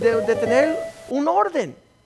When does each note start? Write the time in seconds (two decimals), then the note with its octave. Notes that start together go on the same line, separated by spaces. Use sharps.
0.01 B4
0.12 D#5
0.24 G#5
0.35 D5
0.46 E5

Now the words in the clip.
tener un orden.